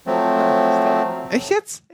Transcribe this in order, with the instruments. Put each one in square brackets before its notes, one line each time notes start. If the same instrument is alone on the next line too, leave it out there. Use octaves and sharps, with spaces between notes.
[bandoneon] F3 F#3 A3 C4